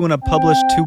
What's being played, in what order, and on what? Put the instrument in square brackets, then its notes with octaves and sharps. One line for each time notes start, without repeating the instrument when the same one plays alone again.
[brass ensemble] C4 G5